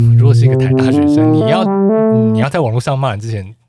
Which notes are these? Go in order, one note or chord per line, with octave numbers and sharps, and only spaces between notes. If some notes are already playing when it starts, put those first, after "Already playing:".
Already playing: A#2
C3
C3
D3
D#3
A3
G3
A3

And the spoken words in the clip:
如果是一个台大学生，你要你要在网络上骂人之前。